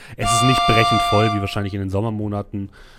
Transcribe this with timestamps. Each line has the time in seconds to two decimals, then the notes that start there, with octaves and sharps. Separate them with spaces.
0.22 F5 D6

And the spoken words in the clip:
Es ist nicht brechend voll, wie wahrscheinlich in den Sommermonaten.